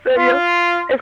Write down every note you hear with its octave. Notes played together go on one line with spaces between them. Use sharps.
F4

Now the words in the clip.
serio. Es